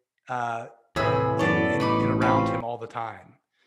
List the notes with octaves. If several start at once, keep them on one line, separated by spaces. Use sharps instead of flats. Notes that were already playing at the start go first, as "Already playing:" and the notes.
D#2 A2 C3 E3 G#4 B5 E6
F#2 B3 A4 C#5 D5
A1 D#4 B5 D6
C4 C#4 F4 E5 B5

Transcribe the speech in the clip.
Uh, in, in, in around him all the time